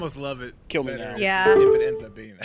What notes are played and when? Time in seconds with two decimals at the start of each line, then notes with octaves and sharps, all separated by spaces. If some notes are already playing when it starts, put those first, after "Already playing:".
1.45 A4
1.56 G4
1.66 A4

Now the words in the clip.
almost love it. Kill me now. Yeah. If it ends up being that.